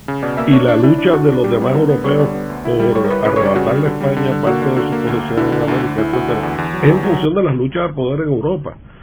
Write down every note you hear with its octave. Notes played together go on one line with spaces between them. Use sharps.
C#3
B2 D5
A#3 E5
D4 C#5
D4
D4 E4
D4
D4 F#4
D4
G3 G4
B3
D3 A#4
B3
G3 C#5
D3 D5
B3
D2
E4
G3
G3 C#5
A#4
E4 B4
C#3 B4
C#5
G3 D5
C#3 F#4
G3
D3
G3
D3
D3
A#3 F#4
D3
D3 F#4
A#3
D2
D2
D3 E4
D3
D2 D4
D2
D2 E4
D2 F#4
D3
E2
E2
F#3
E2 G4
F#3